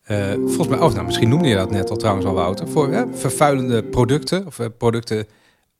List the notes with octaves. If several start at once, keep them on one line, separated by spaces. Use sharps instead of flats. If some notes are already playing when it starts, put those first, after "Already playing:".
C3
G3 C4
A#2
G3 A#3
A#2
F3 D4 F4
F3
A#3 F4 C5
A#3
F4 A#4
A#2
F3 C4 A#4
G3
A#3 G4 C5
C3
F3 C4 G4 C5
A#3
G4 C5
F3
C4 G4 C5
D3
G3 C4
C3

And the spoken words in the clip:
volgens mij, oh, nou, misschien noemde je dat net al trouwens al, Wouter, voor vervuilende producten, of producten